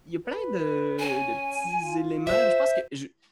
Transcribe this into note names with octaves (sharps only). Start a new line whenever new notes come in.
B4
C#4 G#5
F4
C5 E5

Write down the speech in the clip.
y, a plein de, de petits éléments. là. Je pense que, je-